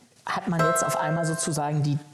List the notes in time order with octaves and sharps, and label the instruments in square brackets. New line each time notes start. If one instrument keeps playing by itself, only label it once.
[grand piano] C5 [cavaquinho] E5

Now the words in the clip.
hat man jetzt auf einmal sozusagen die